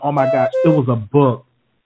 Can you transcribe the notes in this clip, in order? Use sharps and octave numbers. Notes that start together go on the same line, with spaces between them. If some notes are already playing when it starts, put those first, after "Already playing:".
E5
C5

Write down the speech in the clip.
Oh my gosh, it was a book.